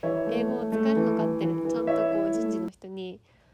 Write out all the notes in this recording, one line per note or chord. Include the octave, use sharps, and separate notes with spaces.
E3 C#5 E5
A3
A3
A3
E3
E3
E3
E3
E4 C#5 E5
E4
A3